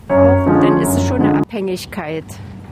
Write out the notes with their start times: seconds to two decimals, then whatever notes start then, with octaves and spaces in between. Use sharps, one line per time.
0.09 F#2 C#5
0.46 D3 F3 G#3 C#4
0.83 F#2
1.19 D3 F3 G#3 C#4